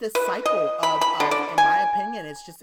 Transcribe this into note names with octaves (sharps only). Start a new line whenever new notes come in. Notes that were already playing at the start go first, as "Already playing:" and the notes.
B4
D#5
B5
B5
D3
D5
G#5